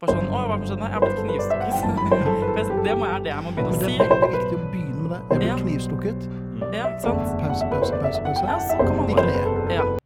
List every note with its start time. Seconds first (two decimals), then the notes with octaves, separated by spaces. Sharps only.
0.07 G1 F#2 D3 C5
0.95 B4
1.02 C5
1.07 B4
1.17 A4
1.28 B4
1.39 D5
1.50 E5
1.60 F#5
1.72 G5
1.82 G1 F#2 E3 A5
1.97 B5
2.11 C5
2.26 A4
2.42 B4
2.48 A4
2.70 G4
2.77 A4
2.86 G4
3.57 B1 A2 F#3 A3 D4 B4
4.00 C5
4.11 C5
4.22 C5
4.33 B4
5.31 B1 B2 G3 C5
6.61 D5
6.84 E5
7.05 F#1 E2 D3 A3 D4
7.50 F#5
7.61 E5
7.71 B4
7.82 C5
7.92 D5
8.04 E5
8.15 E5
8.25 F#5
8.36 G5
8.48 A5
8.58 F#5
8.69 E5
8.79 F#1 E2 C3 G3 D4 C5
9.17 C5
9.23 B4
9.34 B4
9.45 A4
9.56 A4
9.67 A4
9.78 B4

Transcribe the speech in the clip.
bare sånn Å, hva som skjedde? Jeg har blitt knivstukket. Ja. Det må jeg, det jeg må begynne Men å det er si. veldig viktig å begynne med det. Jeg blir Ja. knivstukket. Mm. Ja, ikke sant? Pause, pause, pause. pause. Ja, så kan man I bare kneet. Ja.